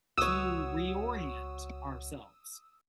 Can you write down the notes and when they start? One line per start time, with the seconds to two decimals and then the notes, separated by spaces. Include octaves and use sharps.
0.18 C#2 F#4 C#5 D#6 E6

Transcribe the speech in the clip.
to reorient ourselves,